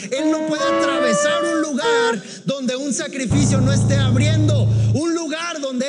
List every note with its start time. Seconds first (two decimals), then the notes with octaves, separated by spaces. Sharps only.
0.18 D#4
0.59 E4 C#5
0.98 D5
1.83 A#4
3.31 A2 C#3 G3 C#4